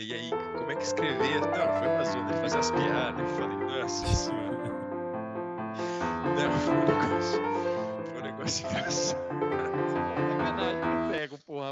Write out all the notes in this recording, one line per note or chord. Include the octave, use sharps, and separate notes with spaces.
E3
E2 A4
E3 A#4
G2 C5
C5
E3 A4
G4
G2 A4
A#4
E3 D5
F5
E5
G2 D5
E5
E3
G2
E3
E2 A#4
D3 F3
E2
D3 F3
G2 G4
F3 G4
G2 F4
F3
D4
G2 E4
D4
F3 C4
D4
G2 C4
F3
A2
F3
A2
F3
E2
D3 F3
E2 D4
D3 F3 E4
G2 A4
F3
G2 A4
A#4
F3
C5
A2
E3
A2
E3
F2 E5
F5
D3 F3
C5
F2
D3 F3
A4
F2 G4
D3 F3
F2
D3 F3
E2
E3
E2 E4